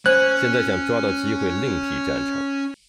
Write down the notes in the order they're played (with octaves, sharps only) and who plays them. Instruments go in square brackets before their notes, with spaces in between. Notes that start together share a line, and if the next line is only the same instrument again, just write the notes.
[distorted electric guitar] C#4 [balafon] C5 [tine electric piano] F#6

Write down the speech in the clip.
现在想抓到机会另辟战场。